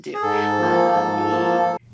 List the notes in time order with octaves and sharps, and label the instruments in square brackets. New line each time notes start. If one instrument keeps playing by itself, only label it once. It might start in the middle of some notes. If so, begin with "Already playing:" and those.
[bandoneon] G#4
G#2 A4
F3 A#3
G#2
F3 A#3